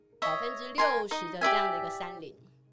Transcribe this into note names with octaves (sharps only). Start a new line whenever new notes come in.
C#5 D#5 E5
A#4 G#5 C6
D#4 D#5
G4 D5 E5 G#5